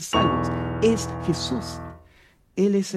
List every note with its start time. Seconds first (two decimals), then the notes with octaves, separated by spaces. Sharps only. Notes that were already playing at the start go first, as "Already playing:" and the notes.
0.13 B1 E2 C#6 F7